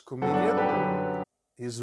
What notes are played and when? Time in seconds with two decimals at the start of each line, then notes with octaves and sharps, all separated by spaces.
0.22 G2 F#3 B3 F#4 A4
0.33 D4 F#4
0.45 F#4 A4
0.57 G4 B4
0.69 F#2 D3 F#3 G4 B4